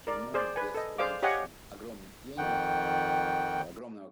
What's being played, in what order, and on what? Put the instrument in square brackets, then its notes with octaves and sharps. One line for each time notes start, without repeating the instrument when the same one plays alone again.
[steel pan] A#4 D5
G#4 C5 D5
B4 G#5
A4 D#5
G#4 C5 D5 F5 D6
G4 C#5 D#5 F5 F#5 G#5
[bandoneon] F2 D#3 F#5 G5